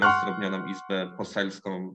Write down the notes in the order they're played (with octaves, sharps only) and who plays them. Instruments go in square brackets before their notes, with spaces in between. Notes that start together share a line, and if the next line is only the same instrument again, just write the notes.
[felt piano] F#5 C6 C#6 F6 F#6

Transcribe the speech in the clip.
rozdrobnioną izbę poselską